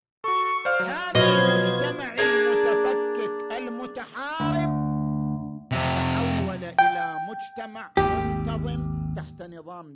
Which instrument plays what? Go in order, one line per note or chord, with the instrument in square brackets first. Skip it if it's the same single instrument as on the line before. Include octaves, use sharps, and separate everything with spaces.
[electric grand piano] F#4 A4 [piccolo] C#6
[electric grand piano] C5 D5 F5 [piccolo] F6
[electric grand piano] F#3
[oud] B2 F3 [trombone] F#3 [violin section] C5 G#6 [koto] D#5
[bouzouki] A#3 D4 G#4 A#4
[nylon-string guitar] D2
[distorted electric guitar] F2 C3
[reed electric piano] G5
[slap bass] G#1 D#2 [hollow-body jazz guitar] G4